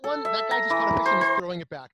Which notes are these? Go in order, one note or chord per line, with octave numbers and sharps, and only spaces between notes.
A4
E5
A#5
E3
C5
C5